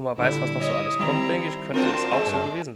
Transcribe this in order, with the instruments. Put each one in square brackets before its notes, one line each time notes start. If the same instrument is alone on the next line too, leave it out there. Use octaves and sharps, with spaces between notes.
[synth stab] A#2 D3 G3 [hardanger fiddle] E4
[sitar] C#5 D#5
[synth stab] D#3 G3 [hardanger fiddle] C4 A#5 [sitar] E4
[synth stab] C4 A#4 G5 [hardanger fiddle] D4 [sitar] F4 F#4 C5
[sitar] G#3